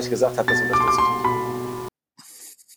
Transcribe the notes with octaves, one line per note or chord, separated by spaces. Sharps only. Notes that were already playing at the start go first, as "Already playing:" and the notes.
Already playing: B2
B2 A6
D6
C6
D6
C6
B2 B5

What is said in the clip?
ich gesagt habe, das unterstütze ich nicht.